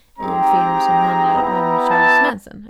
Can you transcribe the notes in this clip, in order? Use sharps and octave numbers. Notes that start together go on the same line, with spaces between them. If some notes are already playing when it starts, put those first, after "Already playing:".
G#3 C4 D#4 G4 A#5
B3 E4 G4
A5